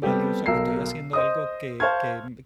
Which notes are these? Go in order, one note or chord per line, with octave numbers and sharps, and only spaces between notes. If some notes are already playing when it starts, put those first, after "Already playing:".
G3 B3 C4 G4 A4
B1 A#4 E6 C7
C5 D#5 D#6
C5 F5 A5 C#6 F6 G#6